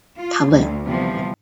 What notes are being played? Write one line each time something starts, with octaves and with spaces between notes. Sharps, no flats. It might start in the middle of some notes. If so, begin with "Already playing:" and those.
F4
D2
C3 E3 F3 G3 B3